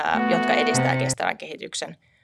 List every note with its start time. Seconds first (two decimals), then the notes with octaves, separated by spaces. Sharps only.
0.14 A3 B3 F#4
0.73 C3